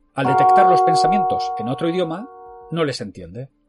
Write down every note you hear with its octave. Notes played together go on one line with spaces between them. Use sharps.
F#4 A#4 F5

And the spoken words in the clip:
Al detectar los pensamientos en otro idioma, no les entiende.